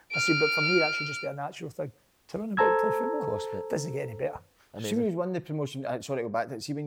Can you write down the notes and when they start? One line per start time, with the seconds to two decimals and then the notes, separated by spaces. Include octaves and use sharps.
0.12 F6 D7
2.57 A4 C5 A5 A#5 E6 G#6